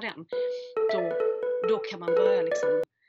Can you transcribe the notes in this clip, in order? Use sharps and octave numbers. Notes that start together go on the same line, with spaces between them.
B4
A4
E5
D5
B4
A4
B4
A4
B4
A4
B4
D5
B4